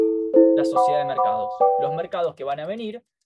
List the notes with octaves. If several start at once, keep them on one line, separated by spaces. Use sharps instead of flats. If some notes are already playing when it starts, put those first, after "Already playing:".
Already playing: E4 A4
E4 A4 C5
C5 F#5 B5 D6
C5 F#5 B5 D6
B4 D5 G5 D6